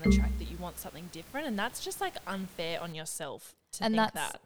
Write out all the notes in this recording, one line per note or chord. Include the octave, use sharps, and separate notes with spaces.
B1 G3 A3 C7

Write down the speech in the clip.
the track that you want something different. And that's just like unfair on yourself to and think that's that.